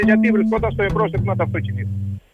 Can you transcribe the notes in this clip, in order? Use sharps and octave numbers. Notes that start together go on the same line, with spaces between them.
A3
F1 D#2
E3 D#4
G2 A#2